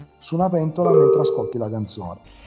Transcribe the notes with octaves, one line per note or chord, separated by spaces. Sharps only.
G4 A4 A#4